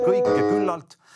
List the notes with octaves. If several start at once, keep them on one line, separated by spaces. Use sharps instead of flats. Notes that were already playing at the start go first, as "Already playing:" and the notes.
Already playing: B3
G#2